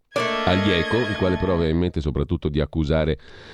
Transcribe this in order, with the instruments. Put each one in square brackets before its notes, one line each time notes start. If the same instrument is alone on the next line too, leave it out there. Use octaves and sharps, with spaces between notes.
[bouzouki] A3 A#3 D4 [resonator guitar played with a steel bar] D5 [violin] D#5 G#6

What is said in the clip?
Aglieco, il quale però aveva in mente soprattutto di accusare